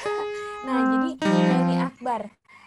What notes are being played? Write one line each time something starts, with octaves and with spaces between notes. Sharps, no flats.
G#4
C4
F3 G3 D#4
C4